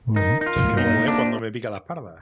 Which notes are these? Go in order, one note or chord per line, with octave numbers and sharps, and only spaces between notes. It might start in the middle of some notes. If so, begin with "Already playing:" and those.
D#3 D#4
D#4
F4
A#3
D#4
C3 D4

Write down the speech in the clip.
Ujú. Qué Mi mujer cuando me pica la espalda.